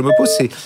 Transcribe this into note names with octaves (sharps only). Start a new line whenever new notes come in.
D#5
A4